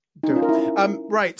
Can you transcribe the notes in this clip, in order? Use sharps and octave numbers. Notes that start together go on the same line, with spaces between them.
D#4
C#4
F4
A#4
E4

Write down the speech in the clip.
Do it. Um, right.